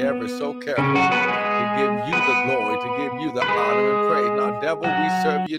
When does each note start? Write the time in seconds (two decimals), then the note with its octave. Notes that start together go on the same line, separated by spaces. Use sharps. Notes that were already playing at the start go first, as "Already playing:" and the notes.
Already playing: B3
0.78 C#3 C#4
0.95 F#3 F#4
1.11 B3 B4
1.28 G#3 G#4
2.13 B3 B4
3.42 B4
3.48 G#3 G#4
4.84 F#3 F#4